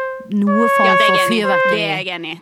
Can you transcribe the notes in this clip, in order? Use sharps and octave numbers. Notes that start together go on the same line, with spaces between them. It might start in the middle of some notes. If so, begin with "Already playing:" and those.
Already playing: C5
C#5
C5